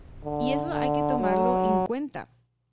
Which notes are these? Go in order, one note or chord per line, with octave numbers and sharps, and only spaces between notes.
D3
D3
F#3